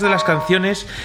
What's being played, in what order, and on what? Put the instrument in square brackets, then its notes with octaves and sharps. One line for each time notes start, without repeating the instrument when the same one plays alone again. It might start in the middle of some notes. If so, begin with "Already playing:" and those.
[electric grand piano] D#5 A5 C#6 [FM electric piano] A#5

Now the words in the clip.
de las canciones